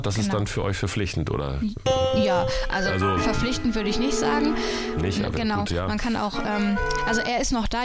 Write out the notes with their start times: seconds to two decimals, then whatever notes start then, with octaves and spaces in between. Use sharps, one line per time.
1.86 C4
2.73 G6
2.86 G4
3.01 E4 G#5 D#6
3.17 C4 D#4 G#4 A4 E5
3.33 F6
3.77 A#3 B3 E4 F#4 G#4 A4
6.33 A#3 C#4 A#4
6.50 A#4 F5 F6
6.75 D3 B4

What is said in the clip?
Das genau. ist dann für euch verpflichtend, oder? Ja, also, also verpflichtend würde ich nicht sagen. Nicht, aber genau. Gut, ja. Man kann auch, ähm, also er ist noch da.